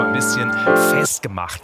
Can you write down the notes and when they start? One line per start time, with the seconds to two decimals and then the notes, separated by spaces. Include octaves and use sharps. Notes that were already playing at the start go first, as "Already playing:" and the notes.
Already playing: A2 G3 D4 A4 F5 F6
0.66 F3 A3 D4 G4 C5